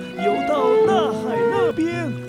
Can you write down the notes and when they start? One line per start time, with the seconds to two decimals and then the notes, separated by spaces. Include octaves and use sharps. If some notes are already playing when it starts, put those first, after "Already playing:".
0.18 F5
0.54 A4
0.88 A3
1.32 A#4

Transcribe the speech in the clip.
游到大海那边。